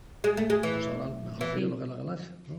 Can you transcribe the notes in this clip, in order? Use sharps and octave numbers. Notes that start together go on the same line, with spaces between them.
G#3
A3
G#3
E3
E3